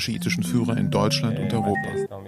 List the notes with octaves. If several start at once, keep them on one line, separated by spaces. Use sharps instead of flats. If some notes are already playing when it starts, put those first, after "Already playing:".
F3
B3
D3
C#5
G#3
G5
A#6
G4